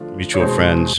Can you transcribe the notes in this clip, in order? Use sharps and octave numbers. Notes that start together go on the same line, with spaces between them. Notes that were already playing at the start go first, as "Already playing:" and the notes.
Already playing: D3 F3 A3 D4
C#5
E2 B2 G#3 C4 C5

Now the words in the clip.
mutual friends,